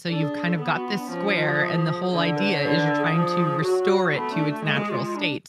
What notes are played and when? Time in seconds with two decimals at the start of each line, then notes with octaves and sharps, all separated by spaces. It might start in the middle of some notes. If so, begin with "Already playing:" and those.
0.09 D4 A4
0.21 G#4
0.34 G#4
0.47 A4
0.59 B3 G#4
0.72 F#4
0.85 F4
0.97 D4
1.04 B3
1.09 F3 C#4
1.22 D4
1.35 F4
1.47 G#4
2.11 D3 G#4
2.24 A4
2.36 B4
2.49 C#5
2.61 D3 C#5
2.75 B4
2.87 A4
3.00 G#4
3.12 F3
3.63 F#3 F#4
3.79 F#4
3.97 F#4
4.14 A3 B3
4.31 D4
4.64 G#3 A3
4.77 G#4
4.90 F4
5.03 F4
5.16 D4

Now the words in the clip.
so you've kind of got this square. And the whole idea is you're trying to restore it to its natural state.